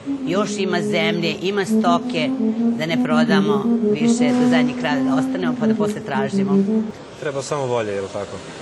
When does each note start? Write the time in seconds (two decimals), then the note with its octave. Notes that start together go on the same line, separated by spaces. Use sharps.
0.06 C#4
0.20 C4
0.33 G#3
0.47 G#3
1.67 A3
1.85 B3
2.02 B3
2.21 C4
2.38 A3
2.56 A#3
2.91 B3
3.09 A#3
3.28 G3
3.45 G#3
3.62 A#3
3.81 G#3
3.99 A#3
4.16 B3
4.87 C4
5.42 B3
5.59 A3
5.77 G#3
6.13 G#3
6.30 G3
6.48 G3
6.66 A3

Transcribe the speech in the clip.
još ima zemlje, ima stoke, da ne prodamo više do zadnjeg kraja, da ostanemo pa da posle tražimo. Treba samo volje, je li tako?